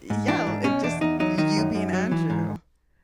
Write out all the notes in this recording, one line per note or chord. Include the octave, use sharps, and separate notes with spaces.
G#2
E3 D4
G#2
B2 C#4
E2 D4
E2 D#4
F#3 D#4
D#3 D#4
F#2
F#2
F#3
E3
G#2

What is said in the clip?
Yeah, and just you being Andrew.